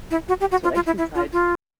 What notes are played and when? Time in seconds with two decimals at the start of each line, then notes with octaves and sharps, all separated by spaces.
0.11 E4
0.28 F#4
0.40 G4
0.51 F#4
0.63 F4
0.75 F4
0.86 E4
0.98 E4
1.15 F4
1.33 F4